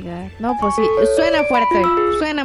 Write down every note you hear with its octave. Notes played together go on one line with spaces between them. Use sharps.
G#5
C#6
A4
C#5
D5
D7
B5
F4
E6
G#4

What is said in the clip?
god. No, pues sí. Suena fuerte. Suena